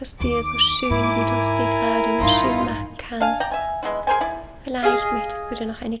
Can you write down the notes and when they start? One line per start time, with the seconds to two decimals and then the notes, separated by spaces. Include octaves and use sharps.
0.20 D#2 D6
0.90 G#2 E4 A#4 G#5
2.19 A1 G2 D#4 F4
3.20 D4 F5 G#5
3.40 D5 G5 A#5
3.51 E5 G#5
3.83 G#3 B3 E4
4.07 G#4 A#4 C5 G#5
4.21 E4 D5
4.83 G#4 D#5 F5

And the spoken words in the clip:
es dir so schön, wie du es dir gerade nur schön machen kannst. Vielleicht möchtest du dir noch eine